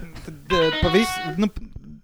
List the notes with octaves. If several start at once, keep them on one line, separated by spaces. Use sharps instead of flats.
C5
B4
D#4
F#4
F#4